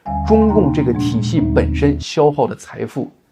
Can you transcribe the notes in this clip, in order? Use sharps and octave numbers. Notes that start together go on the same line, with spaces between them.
D#2 D3 G3 F5 G#5
F5 G#5
C6
F2 C3 F3 A#3 D#4 G5 A#5
A#2 G#3 D4
D#2 D3 G3 C4 D#4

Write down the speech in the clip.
中共这个体系本身消耗的财富